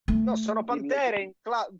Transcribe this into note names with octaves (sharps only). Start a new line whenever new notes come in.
A3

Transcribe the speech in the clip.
No, sono pantere in club.